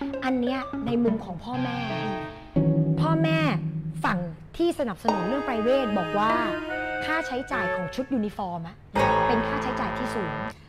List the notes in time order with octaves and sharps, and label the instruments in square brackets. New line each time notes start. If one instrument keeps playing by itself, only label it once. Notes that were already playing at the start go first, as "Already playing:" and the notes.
[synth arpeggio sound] C#4
C5
F#5
C#5
D6
C#4
C#3
G3
[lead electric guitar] C3 [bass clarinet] F3 [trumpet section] G5 G#5
[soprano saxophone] A3 [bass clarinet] D#4
[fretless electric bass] D#3 E3 F#3 C#4
[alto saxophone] D#4 [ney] G#4 [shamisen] A#5
[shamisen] E4 [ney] F4
[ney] C5 [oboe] F#5
[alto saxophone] F#3 [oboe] A4 [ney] C#5
[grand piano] A1 [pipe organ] A2 [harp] G4 C5 [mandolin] C#5 G#5 A#5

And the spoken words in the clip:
อันเนี้ยในมุมของพ่อแม่อืมพ่อแม่ฝั่ง ที่สนับสนุนเรื่อง private บอกว่า ค่าใช้จ่ายของชุดยูนิฟอร์มอะอืม เป็นค่าใช้จ่ายที่สูง